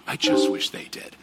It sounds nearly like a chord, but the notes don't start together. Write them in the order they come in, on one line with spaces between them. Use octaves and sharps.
D#4 C5 D4 G4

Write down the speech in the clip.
I just wish they did.